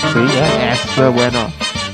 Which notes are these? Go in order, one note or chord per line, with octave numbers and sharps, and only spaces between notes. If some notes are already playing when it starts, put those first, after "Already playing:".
D#3
F3
G3
G3 A3
A3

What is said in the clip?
sí, ya. Eso, bueno.